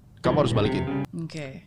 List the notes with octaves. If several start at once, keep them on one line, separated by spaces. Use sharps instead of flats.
B1 G2 E3 F3
G1
C#2 G2
C3
C#3 G3